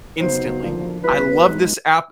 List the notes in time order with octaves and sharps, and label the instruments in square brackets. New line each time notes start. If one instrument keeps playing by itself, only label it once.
[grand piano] C#3 F#3 B3 D#4 F#4 [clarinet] C5
[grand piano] D3 F3 A#3
[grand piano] B2 G3 B3 E4 [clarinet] B4
[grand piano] G#3 B3 D#4